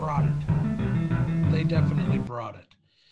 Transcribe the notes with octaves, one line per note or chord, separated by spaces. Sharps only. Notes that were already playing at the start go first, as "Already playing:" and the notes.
E2 D3
E2 D3
A3
C2 B2 G3
E3
C2 B2 E3
E3
F#2 D3
F#2 D3
F#3
C3 G3